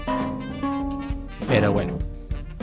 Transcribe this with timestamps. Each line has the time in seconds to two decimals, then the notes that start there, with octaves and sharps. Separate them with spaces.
0.07 C#2 C4 D#5 B5
0.63 C#4
1.47 E2 D3 F#3 C4 A4 F5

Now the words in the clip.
Pero bueno.